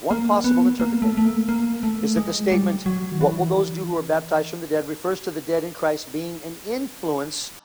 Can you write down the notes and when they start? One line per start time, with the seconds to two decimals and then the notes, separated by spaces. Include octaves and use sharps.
0.11 A#3
0.44 B3
0.80 A#3
1.02 A3
1.17 A3
1.25 A#3
1.49 A#3
1.83 A3
2.17 G#3
2.52 G3
2.86 F#3
3.12 D#3
3.21 E3